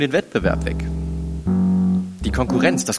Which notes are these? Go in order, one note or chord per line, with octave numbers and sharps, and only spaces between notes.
C#2 E3
F#2 F#3 A#3
C#2 G2
F#3 A#3 C4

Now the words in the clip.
den Wettbewerb weg. Die Konkurrenz, das